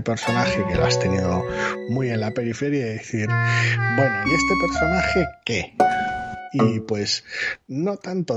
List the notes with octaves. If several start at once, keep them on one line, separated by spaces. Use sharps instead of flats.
F#3 G3 B4 C#5 A5
B2 F#4 B4 B6
G#3
A#2 F4
G4
B1 C#4 C#6
D2 E5 F5
F#5
A2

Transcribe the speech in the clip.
personaje que lo has tenido muy en la periferia y decir, bueno, ¿y este personaje qué? Y pues no tanto